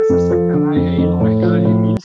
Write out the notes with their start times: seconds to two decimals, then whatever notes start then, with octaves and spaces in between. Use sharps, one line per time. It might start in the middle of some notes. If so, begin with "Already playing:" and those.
Already playing: A4
0.09 F2
0.31 F3
0.53 D3
0.76 F2
0.98 F2
1.20 A2
1.42 F3
1.65 A2